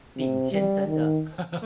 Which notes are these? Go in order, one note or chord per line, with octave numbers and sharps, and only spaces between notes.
C3
G3
D#3